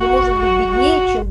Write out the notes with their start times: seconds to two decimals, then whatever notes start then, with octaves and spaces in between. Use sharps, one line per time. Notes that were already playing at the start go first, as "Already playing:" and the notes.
Already playing: F#4
0.40 F#4
0.71 F#4